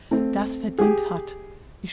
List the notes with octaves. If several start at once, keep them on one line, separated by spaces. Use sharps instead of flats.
A3 C4
G4 G#4